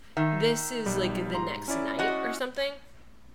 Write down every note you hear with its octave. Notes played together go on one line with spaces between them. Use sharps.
D#3 E5
B1 G3
G#2 A#5 C6
C#4 E4 D5
F#4 D#5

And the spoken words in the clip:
this is like the next night or something.